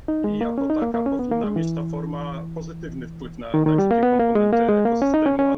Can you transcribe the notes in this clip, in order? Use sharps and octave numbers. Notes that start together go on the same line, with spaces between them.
D#4
G#3
A#3
C#4
D#4
A#3
A#3
C#4
B3
A#3
G#3
E3
D#3
D#3
G3
A#3
B3
A#3
G#3
A#3
G#3
A#3
C#4
D#4
C#4
C#4